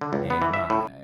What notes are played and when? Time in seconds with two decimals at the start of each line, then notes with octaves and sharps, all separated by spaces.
0.01 D3
0.13 C#2
0.30 B3
0.42 E3
0.54 E5
0.70 A2